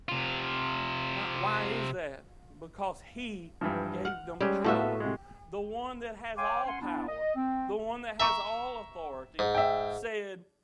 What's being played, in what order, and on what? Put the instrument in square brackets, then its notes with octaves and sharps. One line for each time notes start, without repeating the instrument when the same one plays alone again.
[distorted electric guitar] C3 F4
[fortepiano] G2 E3 F3
[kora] F#5 [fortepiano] F6
[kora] G3 [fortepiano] G#3 C#4 G#4
[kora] A2 F#4 E5 [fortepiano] B3 F4 A4
[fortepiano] C3 G#3
[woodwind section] C#5 F5 G5 G#5 C6 D6
C#4 F#5 G#5 C6
B3 D4 E4
D#5
C4
[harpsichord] E5 [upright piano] A#5 C#6
[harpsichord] G#2
[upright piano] E5 G5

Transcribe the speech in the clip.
Why, why is that? Because he gave them power. The one that has all power the one that has all authority, said,